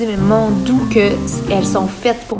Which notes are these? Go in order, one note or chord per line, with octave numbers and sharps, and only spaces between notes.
D2 D3 F3
C2 C3 G3 C4
C2 A#2 F3 A3
D#2 D3 G3 C4
C3 D#3 A#3
A2 G3 A#3 D4